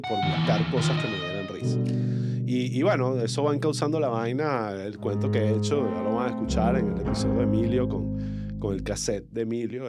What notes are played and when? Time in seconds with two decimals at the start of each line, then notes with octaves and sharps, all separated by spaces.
0.04 F#5
0.23 D#2 E3
0.77 D#3 F4
0.97 D#5
1.62 B2 D3 G3
4.96 G#2
5.71 A3 C4
6.46 C#2 F3
7.05 G#1 G#2 C3 C4